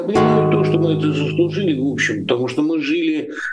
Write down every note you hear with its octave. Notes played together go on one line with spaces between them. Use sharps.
G#2 D#3 G#3 F#4